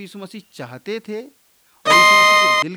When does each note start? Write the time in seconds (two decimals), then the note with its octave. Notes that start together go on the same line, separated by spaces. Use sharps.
1.86 D#5 C6